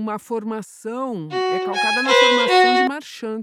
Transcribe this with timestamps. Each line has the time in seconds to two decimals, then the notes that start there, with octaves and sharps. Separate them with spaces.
1.30 F#4
1.74 G#5
2.07 B4 C5
2.48 F#4